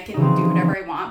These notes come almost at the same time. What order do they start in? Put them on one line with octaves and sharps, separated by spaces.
D#4 C#3 E3 C4 F3